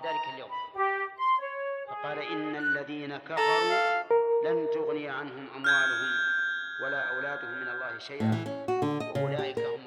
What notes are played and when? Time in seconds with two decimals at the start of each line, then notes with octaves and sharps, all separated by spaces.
0.01 A#5
0.49 B5
0.75 G4
1.17 C6
1.39 C#5
1.86 G#4
2.55 F#6
3.37 A4 A#5
3.70 F5
4.11 A#4
5.64 F6 G6 G#6
8.20 A2
8.32 E3
8.46 C#4
8.68 F#4
8.82 D3
9.00 D#5
9.15 C#3
9.38 G4
9.57 A#4